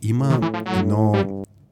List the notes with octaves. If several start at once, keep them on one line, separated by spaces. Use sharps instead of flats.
A2
D#3
E3
F3
A2 F#3
G2 G3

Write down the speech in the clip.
има едно